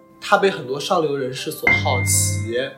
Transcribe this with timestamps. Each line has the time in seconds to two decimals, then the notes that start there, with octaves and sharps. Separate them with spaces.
1.67 G2 D#3 C7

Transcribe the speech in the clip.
它被很多上流人士所好奇，